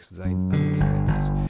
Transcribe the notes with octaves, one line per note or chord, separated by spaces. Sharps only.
F#2
D3
G1
G1